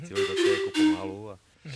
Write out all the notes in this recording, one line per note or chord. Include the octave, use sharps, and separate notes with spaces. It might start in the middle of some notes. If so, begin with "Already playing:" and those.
G4
F4
G4
D#4